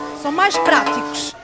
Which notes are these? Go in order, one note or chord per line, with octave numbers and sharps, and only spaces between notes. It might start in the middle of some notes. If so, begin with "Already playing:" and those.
Already playing: D3
E3
D3
C#3
D3